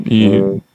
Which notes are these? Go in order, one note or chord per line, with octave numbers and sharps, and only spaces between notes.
G2